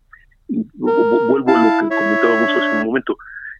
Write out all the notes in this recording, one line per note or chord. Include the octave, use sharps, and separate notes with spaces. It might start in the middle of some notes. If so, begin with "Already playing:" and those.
A#4
E4 F5 A5
E4 C#5 E5
D4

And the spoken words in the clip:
vuelvo a lo que comentábamos hace un momento,